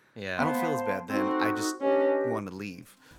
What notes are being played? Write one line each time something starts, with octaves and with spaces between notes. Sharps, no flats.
B3 C5 F5 A5 C6
C4 D#4 F#4 A4
C#4 D4 G4 B4 D#5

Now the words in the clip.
Yeah. I don't feel as bad then. I just want to leave.